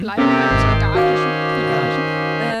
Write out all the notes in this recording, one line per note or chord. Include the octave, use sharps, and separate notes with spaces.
C3 B3 C#4 G4 A4 A#4 B6
G1 G#2 D#3 C5
C#4 F#4 F5 D6